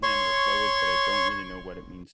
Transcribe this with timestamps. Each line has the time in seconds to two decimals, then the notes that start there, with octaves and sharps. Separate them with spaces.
0.03 C#5 C6 C#6